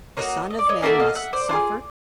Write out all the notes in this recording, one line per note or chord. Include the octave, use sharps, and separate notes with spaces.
A#3 D#4 F#4 C#5 D#5
D#5
D5
C#5 D#5
A#3 C#4 F#4 A4 D5 E5
D#5 F5
E5 F#5
C5 D5
D4 F4 G#4